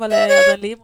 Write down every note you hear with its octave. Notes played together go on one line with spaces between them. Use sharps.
E5
C#5